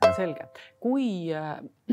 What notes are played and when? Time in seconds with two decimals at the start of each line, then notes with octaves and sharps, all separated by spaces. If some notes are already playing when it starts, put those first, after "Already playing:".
0.02 C5 E5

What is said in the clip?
selge, kui äh,